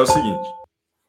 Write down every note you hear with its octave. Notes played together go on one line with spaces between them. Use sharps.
C5 A5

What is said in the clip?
o seguinte.